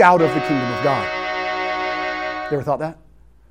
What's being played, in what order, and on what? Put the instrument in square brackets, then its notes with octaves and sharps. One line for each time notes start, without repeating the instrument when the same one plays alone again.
[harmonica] F#3 D#4 F#4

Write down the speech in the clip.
out of the kingdom of God. You ever thought that?